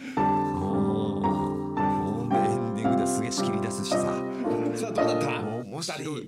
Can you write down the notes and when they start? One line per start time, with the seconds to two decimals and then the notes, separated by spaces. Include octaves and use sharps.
0.17 F2 D3 G3 A5
0.70 F2 D3 G3
1.24 F2 D3 G3 A#5
1.77 F2 D3 G3 A5
2.30 C3 G3 C4 F4 G5
2.84 C3 G3 C4 F4 F5
3.37 C3 G3 C4 F4
3.91 C3 G3 C4 F4 D#5
4.44 A#2 A3 D4 F4
4.98 A#2 A3 D4 F4 D#5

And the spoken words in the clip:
あほんでエンディングではすげえ仕切り出すしさ。さあどうだった？面白い。